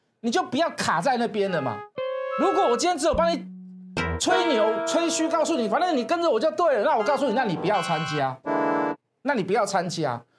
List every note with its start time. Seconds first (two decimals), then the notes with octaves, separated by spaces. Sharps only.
1.48 G#4
1.98 C5 C#5
2.32 E6
3.13 F#3
3.97 E2 E4 A#4 C5
4.29 A#3 E4 A#4
6.99 G#4 C6 F6
7.20 D4
7.53 G2 B2 D3 D#3
7.73 G5 C6 C#6 E6 F#6 G6
8.46 D3 E3 G#3 A#3 D4 E4